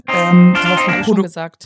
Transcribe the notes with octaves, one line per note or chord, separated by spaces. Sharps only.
C4 D#4
D4 F4
D4 F4
C4 D#4
A#3 D4